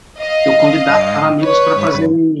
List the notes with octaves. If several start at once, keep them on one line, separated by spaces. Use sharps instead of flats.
D#5 F5
B4 C#5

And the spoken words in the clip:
que eu convidava ah, amigos para fazer